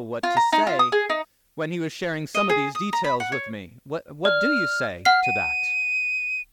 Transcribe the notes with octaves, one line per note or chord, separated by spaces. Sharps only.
F4
A#5
D#4
F4
D#6
G#4
D#4
D#5
G#4
D#6
A#5
B5
F#5
C#5
D5 F6
F#5 F6 C7
D#7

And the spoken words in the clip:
what to say when he was sharing some of these details with me. What, what do you say to that?